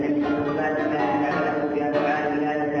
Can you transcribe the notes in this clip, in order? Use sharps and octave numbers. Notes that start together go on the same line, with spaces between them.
G#3 A3 F4 F6
G#3 D6
E4 F4
G2 F#4 G#4 G#5 B5
B2 F3 C#6 F6
E3 A3 D4 D#4 F#4 D5